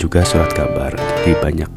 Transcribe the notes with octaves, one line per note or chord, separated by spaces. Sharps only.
D3 A3 G4
D3 A3 A4
A#4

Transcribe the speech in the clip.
juga surat kabar. Jadi banyak